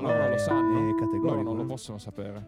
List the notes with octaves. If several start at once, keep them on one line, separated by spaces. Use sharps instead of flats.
D5
E4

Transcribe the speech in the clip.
Ma loro lo sanno? Loro non lo possono sapere.